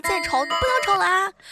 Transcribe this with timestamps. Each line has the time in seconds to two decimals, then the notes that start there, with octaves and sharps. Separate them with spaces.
0.04 E4 B5 A#6 C7
0.50 E4 C#5 E5 D#6 F#7
0.68 D5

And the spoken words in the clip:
再吵不要吵了啊！